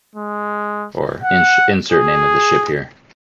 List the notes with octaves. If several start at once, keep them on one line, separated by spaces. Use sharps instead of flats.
G#3
F#5
G#4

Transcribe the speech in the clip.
Or ins- insert name of the ship here.